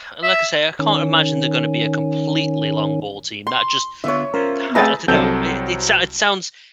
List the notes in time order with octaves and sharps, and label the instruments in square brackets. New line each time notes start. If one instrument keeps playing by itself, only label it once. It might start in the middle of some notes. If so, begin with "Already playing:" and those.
[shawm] E5
[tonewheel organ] D#3 C#4
[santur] C6
[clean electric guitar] D3 B3 F4 [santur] C#5 E5
[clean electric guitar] C#4 F4 C5 [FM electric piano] A#4
[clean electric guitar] A3 C4 G4 [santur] G#4 B4 E5 [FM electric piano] A#5 A6
[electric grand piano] C2 F#3 C4 A4 G6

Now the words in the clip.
like I say, I can't imagine they're going to be a completely long ball team. That just, no, I don't know. No. It, it, it sounds